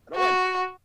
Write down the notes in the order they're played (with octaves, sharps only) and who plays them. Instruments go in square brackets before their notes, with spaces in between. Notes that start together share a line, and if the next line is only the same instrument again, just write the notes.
[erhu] F#4